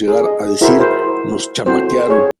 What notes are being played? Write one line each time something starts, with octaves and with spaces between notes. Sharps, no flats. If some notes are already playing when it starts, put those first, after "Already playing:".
G#4
D#5
E4 F#4 G#4 A#4 C5
C5
C4 E4 F#4 A4 C5
G#4 C#5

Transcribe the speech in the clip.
llegar a decir nos chamaquearon,